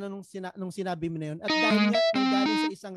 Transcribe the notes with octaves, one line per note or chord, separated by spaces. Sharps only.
D#4
G#3
E5
C4
D#4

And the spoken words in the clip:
na nung, sina- nung sinabi mo na yun. At dahil nga nanggaling sa isang